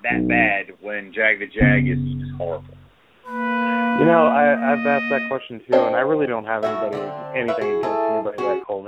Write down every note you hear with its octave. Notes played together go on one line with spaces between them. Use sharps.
B1
F#1 C#3 B3 C#4
A#3 B4
D#5
C4 D4 C5 C#5 D#5
A2 F#4 E5
D3 B3 C4
B4 C#5 E5 F5
E4 F#4 G#4
A3 E4 G#4 A4
C#4 F#4 G#4